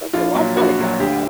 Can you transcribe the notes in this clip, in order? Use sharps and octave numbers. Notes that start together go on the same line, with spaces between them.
A#1 F4
A#2 F#3
A#1 F#4
A#2 F#3
D2 G4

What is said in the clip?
I said, well, I kind of got that.